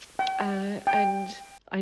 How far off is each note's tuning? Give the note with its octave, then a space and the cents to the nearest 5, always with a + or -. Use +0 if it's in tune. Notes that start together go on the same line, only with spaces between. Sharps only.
G5 -45
G5 +15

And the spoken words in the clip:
Uh, and I